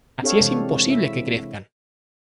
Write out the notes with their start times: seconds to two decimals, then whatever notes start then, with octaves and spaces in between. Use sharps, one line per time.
0.22 C4 D4 G4 A4 C#5 F5
0.40 C3 E3 G#3
0.86 E4 E5